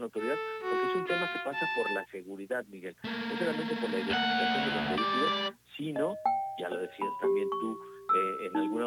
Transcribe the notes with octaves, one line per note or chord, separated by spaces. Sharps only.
A4
F#4
F4
A5
A3 A#3
D2 F#5
G#3 G4 D5
D#5
G5
C#5
B5
G4
C#6
E6
D#4